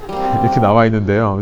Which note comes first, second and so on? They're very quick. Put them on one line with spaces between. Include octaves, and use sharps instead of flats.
G3 A#3 C4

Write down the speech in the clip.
이렇게 나와 있는데요.